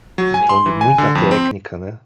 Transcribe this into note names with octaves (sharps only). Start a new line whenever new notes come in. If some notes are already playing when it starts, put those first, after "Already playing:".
F#3
G#5
C6
E3
G#5
D3
F2
C4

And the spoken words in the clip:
Então, de muita técnica, né?